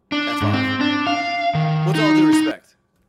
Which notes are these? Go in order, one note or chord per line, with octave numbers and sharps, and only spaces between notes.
D4
G#2
C4
D4
F5
D#3
D#4
D#4